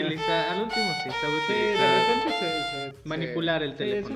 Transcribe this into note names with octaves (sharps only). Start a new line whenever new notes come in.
A4
F#5
A#4
A4
F5